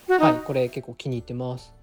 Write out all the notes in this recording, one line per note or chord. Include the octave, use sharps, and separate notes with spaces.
F#4
D#4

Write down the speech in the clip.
はい。これ結構気に入ってます。